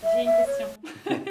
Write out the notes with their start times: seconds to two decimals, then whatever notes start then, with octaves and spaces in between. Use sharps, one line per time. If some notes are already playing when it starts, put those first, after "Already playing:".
0.04 E5
0.25 E5
0.47 C#5